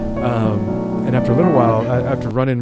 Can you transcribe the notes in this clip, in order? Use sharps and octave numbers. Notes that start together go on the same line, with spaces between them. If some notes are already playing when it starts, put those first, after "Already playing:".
Already playing: B1 A2 F#3 D5
B1 C#5
A2 F#3
B1 D5
A2 F#3
B1 D5
G4
A2 F#3 F#4
E4
E1 D4
E2 B2